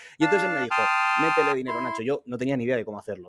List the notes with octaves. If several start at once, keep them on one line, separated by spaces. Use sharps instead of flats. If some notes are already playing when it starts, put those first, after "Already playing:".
D4 F5 A5
G5 A5 C6 D#6 F6
E4 C6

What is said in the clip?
Y entonces él me dijo, métele dinero, Nacho. Yo no tenía ni idea de cómo hacerlo.